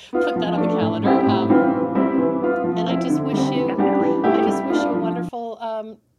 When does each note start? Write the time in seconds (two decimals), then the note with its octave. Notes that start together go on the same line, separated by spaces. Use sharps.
0.13 B3 F4
0.36 F3
0.58 A3 D4
0.81 A2
1.04 G3 C4 E4 G4
1.27 A2
1.49 E3 G3 C4 F4
1.72 E3
1.95 G3 C4 E4
2.18 E3
2.41 B3 F4
2.64 F3
2.87 C4 E4
3.10 D3
3.33 G3 C4
3.55 E3
3.78 G3 D4 G4
4.01 E3
4.24 A3 E4 G4
4.47 G3
4.70 D4 F4
4.92 F3